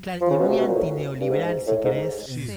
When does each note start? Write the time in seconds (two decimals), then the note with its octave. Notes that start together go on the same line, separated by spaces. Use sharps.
0.21 F3
0.31 C#3
0.40 B2
0.48 C3
0.58 B2
0.67 A#2
0.76 A2
1.21 G2
1.30 G#2
1.67 A2
1.85 G#2